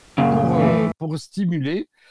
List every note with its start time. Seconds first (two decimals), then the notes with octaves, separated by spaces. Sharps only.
0.18 F#2 A#2 C#3
0.56 E3 F3 A3